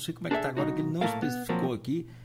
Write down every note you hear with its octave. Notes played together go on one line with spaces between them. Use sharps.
D4 G#4 A4 C#5 E5
B1 C3 D#4 F#4
A2 A3 A#3 A4 A#4 F5
B3
F3 F#3 A#3 C4